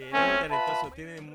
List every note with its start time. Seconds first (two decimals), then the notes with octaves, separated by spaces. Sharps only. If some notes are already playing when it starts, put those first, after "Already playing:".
0.13 A3 C4 C#4
0.49 F4 B4 E5 A5 B5